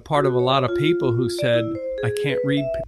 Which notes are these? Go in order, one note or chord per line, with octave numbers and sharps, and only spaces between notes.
F#4
C#5
F4
D5
E4
C5
G#4
B4
E5